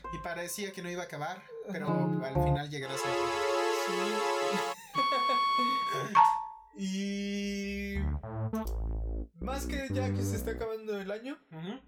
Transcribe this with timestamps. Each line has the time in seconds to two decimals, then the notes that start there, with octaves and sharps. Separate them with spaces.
0.04 C5
1.87 D3 F3 G#3 D#4
2.35 C#2 D3 F3
2.80 F4 G#4 A4 C#5 B5 E6
4.95 C#6
6.15 A5 A#5 C#6
7.95 D2
8.23 A2
8.53 A3
8.65 A1
9.41 B1
9.90 G2
10.38 B1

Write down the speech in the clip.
Y parecía que no iba a acabar, pero al final llegarás a la puntita. Sí. y. Más que ya que se está acabando el año,